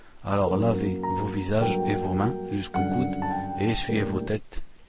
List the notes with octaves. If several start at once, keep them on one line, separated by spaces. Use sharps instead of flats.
F#2 F#3 A#3
A#5
G2 F#3 A#3 G5
G1 F#2 D3 F#5
A5
G5
A#1 A2 G3 A#3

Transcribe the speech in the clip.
alors lavez vos visages et vos mains jusqu'au coude et essuyez vos têtes